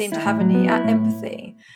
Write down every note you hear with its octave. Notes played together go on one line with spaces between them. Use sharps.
E4
A2
F#3
B3
E4
A2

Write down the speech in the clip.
seem to have any empathy